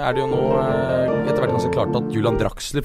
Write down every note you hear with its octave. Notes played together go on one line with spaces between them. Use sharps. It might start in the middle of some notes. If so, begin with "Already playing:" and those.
A4
D3 F3 A3 G4 A#4
A#4
A4 C5
F2 A#4 D5
C5 D#5
D3 F3 A3 A#4 D5
A#4 D5
F2 A4 C5
D3 F3 A3
D3 G4 A#4